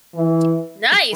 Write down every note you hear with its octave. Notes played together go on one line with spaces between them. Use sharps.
E3